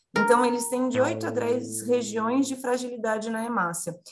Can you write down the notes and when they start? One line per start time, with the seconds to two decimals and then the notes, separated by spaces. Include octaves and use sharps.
0.16 A#4
0.94 A2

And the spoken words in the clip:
Então, eles têm de 8 a 10 regiões de fragilidade na hemácia.